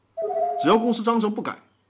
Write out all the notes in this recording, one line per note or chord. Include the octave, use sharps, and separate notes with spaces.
E5
G#4
F#5
E5
F5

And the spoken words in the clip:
只要公司章程不改，